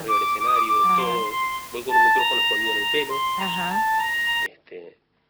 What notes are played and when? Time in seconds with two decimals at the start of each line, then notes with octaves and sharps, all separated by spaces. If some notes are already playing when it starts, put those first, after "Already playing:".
0.08 D6
0.39 D6
0.47 D#6
0.55 D6
0.68 D6
0.99 C6
1.29 C6
1.89 A5
2.19 A#5
3.09 C6
3.40 A#5
3.69 A5
3.99 A#5